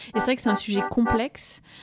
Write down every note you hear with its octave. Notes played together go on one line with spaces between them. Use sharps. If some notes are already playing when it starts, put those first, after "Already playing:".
B3 D4 G4
B3 D4 G4
B3 D4 G4
B3 D4 G4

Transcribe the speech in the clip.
Et c'est vrai que c'est un sujet complexe.